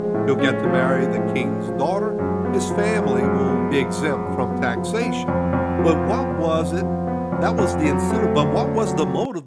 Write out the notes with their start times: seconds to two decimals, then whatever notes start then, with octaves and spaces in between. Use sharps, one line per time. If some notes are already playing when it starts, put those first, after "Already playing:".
Already playing: A2 F3 G#3 C#4
0.14 A2
0.39 C#4
0.65 F3
0.91 G#3
1.16 A2
1.42 C#4
1.68 F3
1.94 G#3
2.19 F#2
2.45 B3
2.70 F3
2.97 G#3
3.22 F#2
3.48 B3
3.73 F3
3.99 G#3
4.25 F#2
4.51 B3
4.77 F3
5.02 B3
5.28 F2
5.53 F2
5.79 F3
6.05 B3
6.31 F2
6.56 F2
6.81 F3
7.07 B3
7.32 F2
7.58 F2
7.84 F#3
8.10 A3
8.35 D3
8.62 C#4
8.86 F#3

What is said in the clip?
He'll get to marry the king's daughter. His family will be exempt from taxation. But what was it? That was the incentive. But what was the motive?